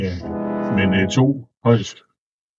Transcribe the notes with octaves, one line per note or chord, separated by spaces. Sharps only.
C3 F3 G#3 B3 D4 E4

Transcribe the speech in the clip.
Ja, men øh, to højst,